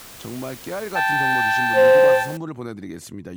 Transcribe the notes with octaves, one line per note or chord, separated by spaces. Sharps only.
G5 A5
C5